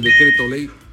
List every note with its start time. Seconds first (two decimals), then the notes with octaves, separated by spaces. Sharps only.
0.03 G7
0.06 A#6
0.09 D#7